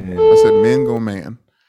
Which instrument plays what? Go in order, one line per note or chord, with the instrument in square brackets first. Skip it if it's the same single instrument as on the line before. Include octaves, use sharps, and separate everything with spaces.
[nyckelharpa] A4